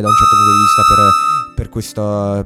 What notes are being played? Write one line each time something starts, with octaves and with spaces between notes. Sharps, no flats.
D#6 E6